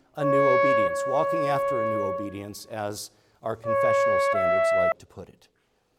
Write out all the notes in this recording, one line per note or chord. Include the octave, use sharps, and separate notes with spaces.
C#5
C#5
C#5
E5